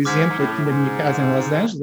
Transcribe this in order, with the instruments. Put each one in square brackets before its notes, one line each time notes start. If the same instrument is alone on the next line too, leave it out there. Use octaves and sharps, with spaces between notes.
[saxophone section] G#2 [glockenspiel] D6 F6 G#6 B6
[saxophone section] G#2
A2
A2
G#2